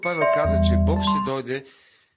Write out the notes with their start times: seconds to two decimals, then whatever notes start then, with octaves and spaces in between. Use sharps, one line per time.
0.03 C#7
0.21 D5 E5 C6
0.45 E2 G3
0.93 G3 A5
1.07 C6